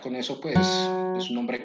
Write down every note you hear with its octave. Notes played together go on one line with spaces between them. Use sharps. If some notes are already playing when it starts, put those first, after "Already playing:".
F#3